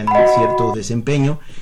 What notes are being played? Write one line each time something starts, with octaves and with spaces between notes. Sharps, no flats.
F#4 D#5 F#5 B5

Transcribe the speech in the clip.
en cierto desempeño,